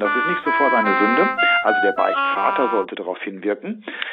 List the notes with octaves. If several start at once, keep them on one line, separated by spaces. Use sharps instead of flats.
D4
E4
C4
F5
F#5
E5
C#4
G3